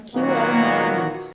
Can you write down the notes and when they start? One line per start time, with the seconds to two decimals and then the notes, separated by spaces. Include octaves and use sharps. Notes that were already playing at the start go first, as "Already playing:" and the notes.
0.15 A#2 D#3 F#3 A#3 B3 F#4